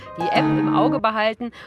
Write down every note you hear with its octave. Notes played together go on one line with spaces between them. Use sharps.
C5 D#5
A#4 B4 G#5
D3 A3 D#4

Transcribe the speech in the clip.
die App im Auge behalten